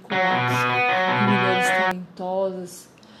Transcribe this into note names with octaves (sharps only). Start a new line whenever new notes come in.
F#3
B2
B2
B3
F#3
B2
B2
B3
F#3